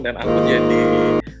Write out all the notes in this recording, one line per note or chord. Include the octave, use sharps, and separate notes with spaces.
G#2 D#3 A#3 F4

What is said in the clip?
Dan aku jadi